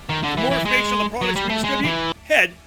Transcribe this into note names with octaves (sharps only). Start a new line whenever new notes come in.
D#3
D3
E3
E3
G#3
F#3
G3
A3
G#3
E3